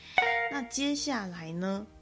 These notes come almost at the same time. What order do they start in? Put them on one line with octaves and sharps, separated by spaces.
F#5 A#4 F5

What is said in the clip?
那接下来呢？